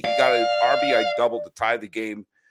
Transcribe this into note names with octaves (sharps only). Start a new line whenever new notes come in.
D5 F5